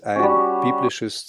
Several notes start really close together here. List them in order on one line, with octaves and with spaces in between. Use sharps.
C#4 F#4 G3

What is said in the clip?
ein biblisches